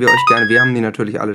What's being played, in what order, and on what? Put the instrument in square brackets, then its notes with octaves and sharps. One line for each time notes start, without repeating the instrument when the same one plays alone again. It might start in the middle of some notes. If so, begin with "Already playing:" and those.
[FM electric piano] A#5
B5
D#6
G#6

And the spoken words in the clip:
wir euch gerne. Wir haben die natürlich alle